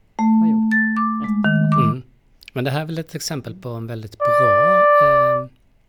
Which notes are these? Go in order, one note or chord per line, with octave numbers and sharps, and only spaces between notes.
A3
A6
D6
G#3
D#3
D6
D5